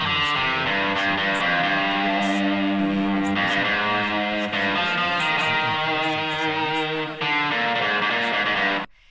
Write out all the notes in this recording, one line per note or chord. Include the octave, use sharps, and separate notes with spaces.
D#3
D3
C3
G2
G2
G2
F2
G2
F2
G2
G#2
G2
F3
F3
D#3
D3
D#3
D3
A#2
A#2
G#2
G#2
A#2
G#2
G#2
G2